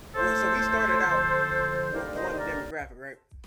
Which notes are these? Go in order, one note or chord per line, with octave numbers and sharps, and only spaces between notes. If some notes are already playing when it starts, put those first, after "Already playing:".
A2 A3 A4 C5
F2 D3 F3
D#2 D3 G3 A#3 A#4 D5
C5 D#5
D#5
A#4 D5